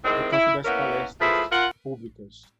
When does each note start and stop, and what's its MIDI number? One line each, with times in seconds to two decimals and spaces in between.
0.04 0.31 45
0.04 0.31 51
0.04 0.31 56
0.04 0.31 60
0.32 0.55 64
0.65 1.04 58
0.65 1.04 59
0.65 1.04 61
0.65 1.04 64
0.65 1.04 70
1.21 1.43 53
1.21 1.43 57
1.21 1.43 64
1.21 1.43 68
1.21 1.43 71
1.52 1.66 65
1.52 1.66 70
1.52 1.66 78